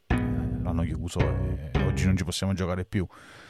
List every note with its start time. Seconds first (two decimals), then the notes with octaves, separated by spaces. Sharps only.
0.10 A#1 G#2 B3
1.19 B1 F#2 F#3
1.75 C2 C#3 F#3 G3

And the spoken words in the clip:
eh, l'hanno chiuso e oggi non ci possiamo giocare più.